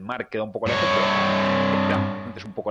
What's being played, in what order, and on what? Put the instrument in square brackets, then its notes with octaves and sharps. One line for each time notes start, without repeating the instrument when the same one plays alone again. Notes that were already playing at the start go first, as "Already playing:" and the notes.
[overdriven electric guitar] G2 C#5